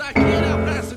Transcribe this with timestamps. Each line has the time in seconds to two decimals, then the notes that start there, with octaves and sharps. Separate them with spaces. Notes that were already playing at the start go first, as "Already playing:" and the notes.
0.15 F1 C#2 C3 C#7